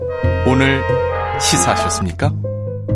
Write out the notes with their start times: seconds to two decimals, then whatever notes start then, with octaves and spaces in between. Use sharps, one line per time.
0.10 A#4 C5 D#5
1.10 B1 D3 G#4
1.61 A3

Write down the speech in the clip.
오늘 시사하셨습니까?